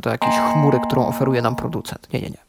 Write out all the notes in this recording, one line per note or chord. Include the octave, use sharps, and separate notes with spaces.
A#3 D#5 G5 G#5 A#5 C6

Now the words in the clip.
do jakiejś chmury, którą oferuje nam producent. Nie, nie, nie.